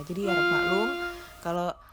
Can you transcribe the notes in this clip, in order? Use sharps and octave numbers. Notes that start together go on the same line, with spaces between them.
F4 F5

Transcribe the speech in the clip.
Jadi harap maklum kalau